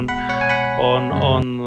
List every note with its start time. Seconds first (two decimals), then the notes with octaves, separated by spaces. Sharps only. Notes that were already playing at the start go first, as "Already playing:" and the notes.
Already playing: B2 G#3
0.08 F#5 B5
0.29 C#5 F#5
0.41 G#5
0.49 F#5 B5
1.12 F#2 C#3 G#3